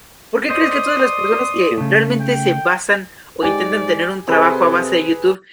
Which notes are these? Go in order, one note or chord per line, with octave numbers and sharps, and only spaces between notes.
C5 D5 D#5 C6 D#6
C#3 A3
G5
G#2 G4 D5 G#5
C3 G#4 A4 B4 C5 E6